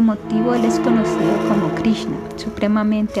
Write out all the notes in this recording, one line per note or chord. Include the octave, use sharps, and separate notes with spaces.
E3 A3 F4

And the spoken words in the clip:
motivo él es conocido como Krishna, supremamente